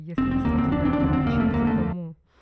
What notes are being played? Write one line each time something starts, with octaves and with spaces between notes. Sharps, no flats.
F1 C4
C4
D#2 D3 A#3
C4
F1 D4
C4
D4
D#2 D3 C4
C4
F1 A#3
A3
D#2 D3 A#3
A3